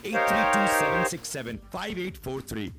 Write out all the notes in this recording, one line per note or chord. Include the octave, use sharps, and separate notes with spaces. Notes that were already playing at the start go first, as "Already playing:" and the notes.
D#4 G4 A#4 C5 C#5 F5